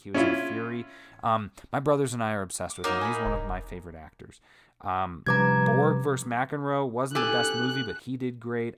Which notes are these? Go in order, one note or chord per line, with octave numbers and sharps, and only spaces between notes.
C#4 E4 F4
D6
F#3 A#3 D#4 A#4 D#5 E5
G#5 A#5 B5
A#4
E1
C3 F3 G3 C#4 B4 A#5 D6 G#6
G4 A4 G#5 F#6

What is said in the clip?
He was in Fury. Um, my brothers and I are obsessed with him. He's one of my favorite actors. Um, Borg versus McEnroe wasn't the best movie, but he did great.